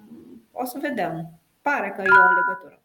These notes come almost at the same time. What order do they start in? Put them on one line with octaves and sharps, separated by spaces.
G#6 F6 B5 F#6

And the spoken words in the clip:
o să vedem. Pare că e o legătură.